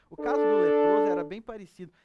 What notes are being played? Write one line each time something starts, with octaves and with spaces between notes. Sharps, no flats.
D4 A4